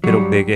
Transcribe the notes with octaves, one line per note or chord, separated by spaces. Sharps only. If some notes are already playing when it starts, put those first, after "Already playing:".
G2 F#3 G3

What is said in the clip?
비록 내게